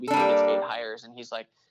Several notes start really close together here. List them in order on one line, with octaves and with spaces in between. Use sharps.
A4 D4 G3 A#3 G4